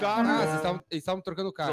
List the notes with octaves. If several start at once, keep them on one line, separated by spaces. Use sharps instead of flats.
A#3
D4
D#3